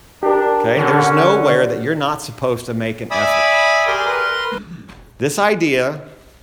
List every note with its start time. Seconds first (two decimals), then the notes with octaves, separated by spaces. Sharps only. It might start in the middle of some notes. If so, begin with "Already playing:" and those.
0.23 D4 G4 A#4
0.77 D3 C#4 F#4 F#5
3.11 D5 E5 G#5 B5 D#6 E6
3.87 G4 G#4 A#4 D5 G#5 C6
4.06 A#4 B4 C6